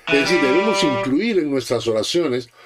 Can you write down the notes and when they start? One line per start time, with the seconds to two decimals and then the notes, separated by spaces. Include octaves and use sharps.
0.09 E3
0.26 G3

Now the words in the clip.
Es decir, debemos incluir en nuestras oraciones